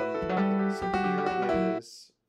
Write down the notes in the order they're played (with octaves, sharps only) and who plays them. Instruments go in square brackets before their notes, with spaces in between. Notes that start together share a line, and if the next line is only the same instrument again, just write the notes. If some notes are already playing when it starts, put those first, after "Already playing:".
Already playing: [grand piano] E4 F#4 B4
A4
[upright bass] E3
F#3
[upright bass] G3 [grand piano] A4
[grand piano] G4
[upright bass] F#3 [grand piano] G4
[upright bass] G3 [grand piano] F#4
[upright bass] F#3 [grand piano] G4
[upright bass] G3
[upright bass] F#3 [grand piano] F#4
[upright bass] G3
[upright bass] F#3 [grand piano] E4